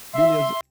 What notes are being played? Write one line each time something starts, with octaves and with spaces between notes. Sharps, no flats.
E5 C6